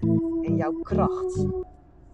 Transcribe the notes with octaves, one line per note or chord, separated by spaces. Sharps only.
A2 E3 A3 E4
A2 E3 G3
E2 D3 F#3 A3 F#4
G2 D3 G3